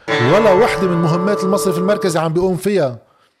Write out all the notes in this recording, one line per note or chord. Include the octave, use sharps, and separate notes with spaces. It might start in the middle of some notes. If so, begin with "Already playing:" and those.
A2 D3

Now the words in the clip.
ولا وحدة من مهمات المصرف المركزي عم بيقوم فيها.